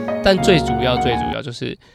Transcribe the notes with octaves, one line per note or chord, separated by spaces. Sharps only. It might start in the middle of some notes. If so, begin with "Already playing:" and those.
Already playing: A#2 G#3 C#5
D#5
C#2 C#3 F#3 A#3 F5
F#5
D#2 D#3 A#3 F#5
G#5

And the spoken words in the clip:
但最主要最主要就是。